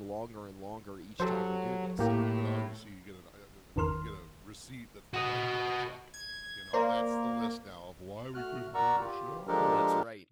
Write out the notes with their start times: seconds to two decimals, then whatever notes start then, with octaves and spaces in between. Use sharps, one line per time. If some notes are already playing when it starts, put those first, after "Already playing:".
1.20 F#3 G4 A4 C5
1.99 A2 A#3 G4
3.76 G1 E2 D#3 A#4 C6 F6
5.14 F#4 D#5
6.14 G#6
6.73 A#3 A#4 C5 D5
8.34 A3 F#4 F6 F#6
8.74 A#4 D5 F#5 A#5 C#6 E6
9.00 F4 G4
9.47 F3 G#3 D4 G4 A4 A#4